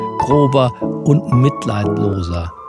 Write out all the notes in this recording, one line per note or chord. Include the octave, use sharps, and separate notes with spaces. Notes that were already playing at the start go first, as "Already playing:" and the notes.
Already playing: A2 F#3 A3 B5
A5
B5
D#3 A3 C#4 E4
C#6
G#2 E3 G#3